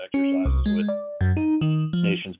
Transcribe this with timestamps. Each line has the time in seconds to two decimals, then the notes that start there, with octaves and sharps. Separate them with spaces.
0.14 C#4
0.46 C2
0.66 G#3
0.89 D5
1.21 F#2
1.37 D#4
1.61 D#3
1.93 F3